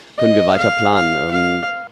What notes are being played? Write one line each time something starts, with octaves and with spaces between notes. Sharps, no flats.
D#5
F5
F5
F5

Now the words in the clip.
können wir weiter planen